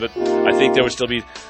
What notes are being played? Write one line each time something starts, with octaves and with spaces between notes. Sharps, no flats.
C3 A#3 D#4 F4 G4